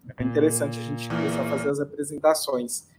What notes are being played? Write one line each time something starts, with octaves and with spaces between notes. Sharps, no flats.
A#2
E2 A#3